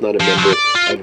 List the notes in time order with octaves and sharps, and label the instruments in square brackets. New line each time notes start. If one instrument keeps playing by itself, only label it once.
[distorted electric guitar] F3
F3 F#3
D5
F4